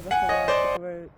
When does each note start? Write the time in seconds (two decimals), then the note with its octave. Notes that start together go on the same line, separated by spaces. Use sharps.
0.11 F#5 G#5
0.29 C#5 D#5
0.48 C5 D5